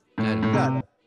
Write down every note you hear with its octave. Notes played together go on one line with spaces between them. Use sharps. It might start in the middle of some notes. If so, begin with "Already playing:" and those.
A2
A2
C3